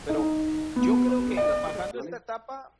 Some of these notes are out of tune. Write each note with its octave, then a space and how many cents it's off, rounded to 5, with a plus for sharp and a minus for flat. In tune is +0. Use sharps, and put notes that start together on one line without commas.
D#4 +0
B3 +10
D5 +40